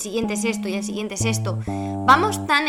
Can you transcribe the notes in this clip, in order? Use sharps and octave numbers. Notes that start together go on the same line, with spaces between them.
G#3
A2
G2